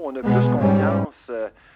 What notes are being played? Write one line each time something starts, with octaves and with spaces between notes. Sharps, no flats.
B1 B2 G#3 B3
G#2 G3 C#4